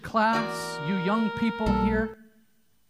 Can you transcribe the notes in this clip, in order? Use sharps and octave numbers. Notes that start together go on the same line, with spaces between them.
E2 F#4 A#4 D5
B1 G3 A#3 A4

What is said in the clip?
class, you young people here,